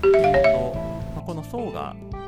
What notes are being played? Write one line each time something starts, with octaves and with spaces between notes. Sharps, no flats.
G4
E5
F5
C#5
E5